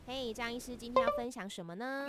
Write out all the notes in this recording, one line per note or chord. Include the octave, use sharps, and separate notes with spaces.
C5
D5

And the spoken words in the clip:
嘿，张医师，今天要分享什么呢？